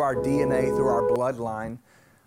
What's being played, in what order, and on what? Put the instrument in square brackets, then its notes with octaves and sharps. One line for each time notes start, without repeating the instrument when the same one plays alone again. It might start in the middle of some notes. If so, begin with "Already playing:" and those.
[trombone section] C#2 B2 G#3 G#4 B4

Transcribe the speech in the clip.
our DNA, through our bloodline.